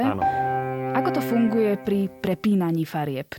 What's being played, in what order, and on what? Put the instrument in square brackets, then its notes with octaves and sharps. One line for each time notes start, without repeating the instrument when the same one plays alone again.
[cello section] C3 [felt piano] G5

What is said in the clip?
Áno. Ako to funguje pri prepínaní farieb?